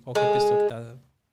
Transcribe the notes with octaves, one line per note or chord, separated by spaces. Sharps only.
G#3